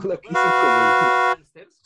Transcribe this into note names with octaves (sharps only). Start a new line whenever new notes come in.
F#4 B4 F5